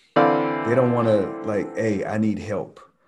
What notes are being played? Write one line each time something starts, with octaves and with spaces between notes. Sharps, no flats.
D3 E3 C4 D5 F5 B5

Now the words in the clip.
They don't want to like, hey, I need help,